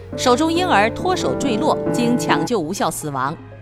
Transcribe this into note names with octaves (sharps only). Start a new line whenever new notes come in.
D3 D4
D3 C5
E3 A3
G3
D3 A3
D3
D3 E3
D3 E3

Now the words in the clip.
手中婴儿脱手坠落，经抢救无效死亡。